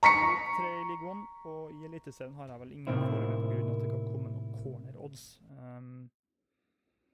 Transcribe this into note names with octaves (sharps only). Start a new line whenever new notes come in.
A#5 C#6 B6 C#7
A2 C3 D#3 A#3 C4 E4